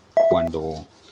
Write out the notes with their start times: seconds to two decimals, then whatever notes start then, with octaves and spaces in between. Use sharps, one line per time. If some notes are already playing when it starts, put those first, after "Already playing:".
0.17 E5